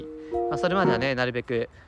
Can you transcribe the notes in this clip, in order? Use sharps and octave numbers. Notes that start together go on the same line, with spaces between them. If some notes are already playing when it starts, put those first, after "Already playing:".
Already playing: D#4 A#4
F4 A#4 F5
F#3 A#3